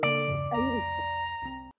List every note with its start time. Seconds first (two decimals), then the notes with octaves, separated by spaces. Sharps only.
0.03 C#3 A#3 D5
0.28 E2 G2 C#3
0.54 C2 F2 A#5
1.42 C2 C4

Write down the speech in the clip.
ahurissant.